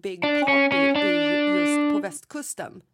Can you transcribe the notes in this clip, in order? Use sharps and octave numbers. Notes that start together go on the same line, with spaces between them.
D4
C#4
C#4
D4